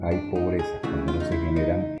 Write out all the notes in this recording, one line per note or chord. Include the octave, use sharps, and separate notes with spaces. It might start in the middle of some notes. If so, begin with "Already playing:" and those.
Already playing: G2 E3 G#3
D4
D#4
G#4
C#3 E3 A3 F#4
F4
D#4
E4
D#4